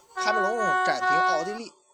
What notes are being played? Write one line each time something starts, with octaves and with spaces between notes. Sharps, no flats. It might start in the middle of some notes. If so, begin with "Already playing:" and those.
F#4
F#4
F#4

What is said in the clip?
喀麦隆战平奥地利。